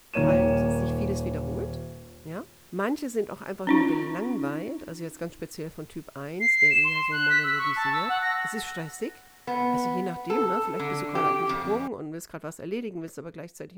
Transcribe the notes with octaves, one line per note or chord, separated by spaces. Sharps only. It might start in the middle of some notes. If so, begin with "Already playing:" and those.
D#1 D#3 A#3 C#5 D#7 E7
C#4 D#4 F4
C7
C7
E7
C6
F#6
B6
E6
C#6
A5
E6
F#5
A#6
B3
A4
D3
G4
F2